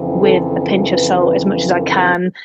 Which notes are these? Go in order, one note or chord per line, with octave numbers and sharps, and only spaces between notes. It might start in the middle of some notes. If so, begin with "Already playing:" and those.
Already playing: F2 C#3 E3
A4
A#4
B4
B4
B4
A#4